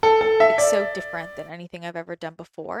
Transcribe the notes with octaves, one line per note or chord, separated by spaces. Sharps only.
A4
A4
E5
D5